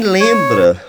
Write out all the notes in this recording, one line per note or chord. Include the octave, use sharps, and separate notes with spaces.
C#5